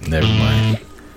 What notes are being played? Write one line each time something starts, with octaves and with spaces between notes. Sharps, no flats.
A2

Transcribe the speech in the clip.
Never mind.